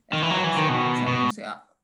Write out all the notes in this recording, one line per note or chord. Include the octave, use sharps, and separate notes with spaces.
D#3
E3
F#3
E3
D#3
B2
B2